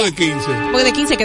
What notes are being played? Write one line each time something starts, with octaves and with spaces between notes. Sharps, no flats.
D4 G#4 A5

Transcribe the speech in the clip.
de 15? Como que de 15, que